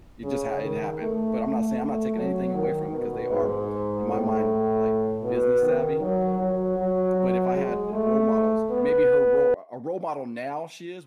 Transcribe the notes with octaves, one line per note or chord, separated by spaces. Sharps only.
C#3
D#3
A3
A3
A3
F#3
D#3
B2
G#2
A2
B2
D#3
F#3
F#3
F#3
F#3
G#3
A3
B3
B3